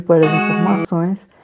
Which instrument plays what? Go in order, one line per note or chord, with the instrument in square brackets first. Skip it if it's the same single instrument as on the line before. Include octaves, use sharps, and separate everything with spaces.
[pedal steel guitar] G#3 F#4
E3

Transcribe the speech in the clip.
para as informações,